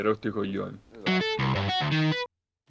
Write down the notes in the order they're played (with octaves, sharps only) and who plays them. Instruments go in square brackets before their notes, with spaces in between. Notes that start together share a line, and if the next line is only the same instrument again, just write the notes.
[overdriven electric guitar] F#3
A4
C2
G2
F#4
D2
D#3
B4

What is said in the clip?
rotto i coglioni. Esatto, esatto.